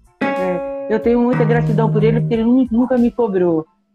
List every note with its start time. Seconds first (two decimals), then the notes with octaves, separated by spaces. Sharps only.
0.22 C#4
1.33 D#2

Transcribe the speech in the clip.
é, eu tenho muita gratidão por ele, porque ele nunca me cobrou.